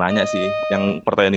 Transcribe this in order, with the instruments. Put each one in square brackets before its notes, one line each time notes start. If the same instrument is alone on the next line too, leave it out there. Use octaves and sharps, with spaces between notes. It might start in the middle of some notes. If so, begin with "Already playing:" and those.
[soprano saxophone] D#5